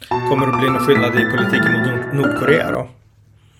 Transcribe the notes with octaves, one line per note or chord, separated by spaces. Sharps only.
B2 A5
B2
D6
F4 D6
E6
B3
A2 B6
A2 A6
G3 F6
A6
E3
A6
B2
B2
D4 F6
E6
B3 F6